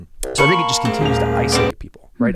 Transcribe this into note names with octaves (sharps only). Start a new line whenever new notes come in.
C2
A#3 A5 B5 C#6
A3 C4 G#4
D#1 F7
B3 C4 D5